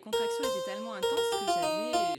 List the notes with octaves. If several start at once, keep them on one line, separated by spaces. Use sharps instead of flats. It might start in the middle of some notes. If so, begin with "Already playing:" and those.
A#4
C5
A#4
A#4
G4
F4
D#4
F4